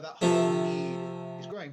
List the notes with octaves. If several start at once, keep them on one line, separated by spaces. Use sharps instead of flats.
C3 F3 A3